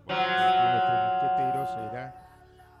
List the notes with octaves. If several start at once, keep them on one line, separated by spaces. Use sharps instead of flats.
F3 F#3